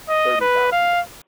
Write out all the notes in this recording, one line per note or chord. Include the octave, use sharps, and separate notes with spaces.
D#5
B4
F5